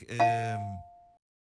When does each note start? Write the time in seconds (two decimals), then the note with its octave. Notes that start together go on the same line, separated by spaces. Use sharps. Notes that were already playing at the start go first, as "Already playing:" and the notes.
0.20 F5 A5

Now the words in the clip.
Ehm,